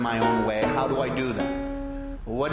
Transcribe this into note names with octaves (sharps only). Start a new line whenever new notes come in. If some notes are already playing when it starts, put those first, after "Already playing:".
D#4 F#4 A#4
E2 B2 D#3 A4
C#4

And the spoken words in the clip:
my own way. How do I do that? What